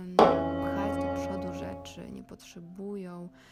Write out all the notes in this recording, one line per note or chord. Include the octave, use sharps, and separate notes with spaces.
F2 E3 C#4